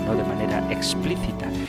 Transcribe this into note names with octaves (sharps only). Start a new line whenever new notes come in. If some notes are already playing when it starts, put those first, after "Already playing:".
Already playing: C#2 C#3 F#3 E4
F#4
C#2 C#3 F#3 E4
B1 A2 F#3
A2 F#3 C#4